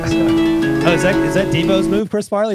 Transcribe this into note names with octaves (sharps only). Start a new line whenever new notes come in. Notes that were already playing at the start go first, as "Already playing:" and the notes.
Already playing: E3 D5
A3 E5
D5
A3 E5
D5
C#3 C#5
G4
A4
F#3 B4
C#5
F#3 E4
F#3
A3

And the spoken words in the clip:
So. oh, is that is that Debo's move, Chris Farley?